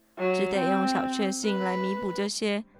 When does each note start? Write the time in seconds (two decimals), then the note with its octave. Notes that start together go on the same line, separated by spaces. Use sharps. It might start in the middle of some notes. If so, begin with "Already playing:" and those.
0.19 F#3
0.56 C4
1.45 B4